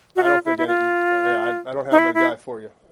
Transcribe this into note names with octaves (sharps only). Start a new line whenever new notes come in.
F#4
F4
E4
E4
F4
D#4
E4
E4